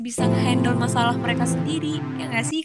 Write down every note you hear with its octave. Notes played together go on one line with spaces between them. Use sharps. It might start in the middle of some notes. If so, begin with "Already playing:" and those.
A2 C3 F3 A3 C4
E2 E3
D3
C3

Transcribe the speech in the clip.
bisa ngehandle masalah mereka sendiri, ya nggak sih?